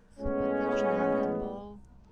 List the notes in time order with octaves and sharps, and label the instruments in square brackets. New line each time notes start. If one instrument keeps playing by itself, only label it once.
[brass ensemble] A2 G#3 B3 C#4